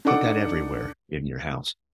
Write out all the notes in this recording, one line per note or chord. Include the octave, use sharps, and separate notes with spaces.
D4 D#4 A4 F#5 D6